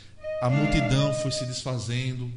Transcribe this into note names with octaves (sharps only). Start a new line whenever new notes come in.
D#5
D#3 G#3 D4 F5
D#5